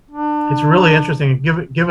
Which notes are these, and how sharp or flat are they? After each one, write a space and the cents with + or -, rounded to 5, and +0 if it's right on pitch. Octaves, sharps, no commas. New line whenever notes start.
D4 +30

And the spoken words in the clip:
it's really interesting. Give give